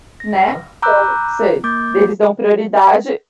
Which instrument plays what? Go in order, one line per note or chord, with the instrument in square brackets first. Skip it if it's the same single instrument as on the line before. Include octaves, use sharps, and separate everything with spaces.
[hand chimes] A#6
A#5 B5 D6 E6 F#6 G6
A#3 D6 G6 A6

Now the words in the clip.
né? Ah. Então, você, eles dão prioridade.